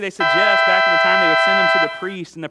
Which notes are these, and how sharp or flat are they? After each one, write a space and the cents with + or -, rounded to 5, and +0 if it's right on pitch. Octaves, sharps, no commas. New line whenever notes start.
E5 +0 G5 +0 B5 +30